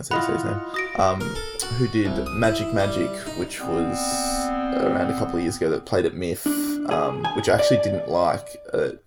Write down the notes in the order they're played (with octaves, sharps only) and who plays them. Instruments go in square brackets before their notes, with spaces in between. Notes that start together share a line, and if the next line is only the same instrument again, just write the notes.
[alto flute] E4 [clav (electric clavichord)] F4 D#5 F#5 [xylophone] B5
[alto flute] F#4 [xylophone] D#6 A#6 D7
[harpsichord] A#4
A4
F#4
C2
D#6
E4
G3
D#4
[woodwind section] G3 B3 C4
[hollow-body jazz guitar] D4
G#4
G#5
D5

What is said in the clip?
that's how you say his name, um, who did Magic Magic, which was around a couple of years ago that played at MIF, um, which I actually didn't like. Uh, it